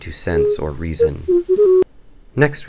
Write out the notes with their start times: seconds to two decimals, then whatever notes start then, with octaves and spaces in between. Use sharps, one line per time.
0.33 G#4
1.00 A#4
1.28 F#4
1.32 F4
1.49 F#4
1.57 G#4
1.66 F#4